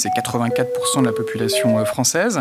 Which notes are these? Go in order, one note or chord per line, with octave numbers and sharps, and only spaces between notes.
F#5
B4
C#6
A4
G4
D#5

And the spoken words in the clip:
C'est 84% de la population française.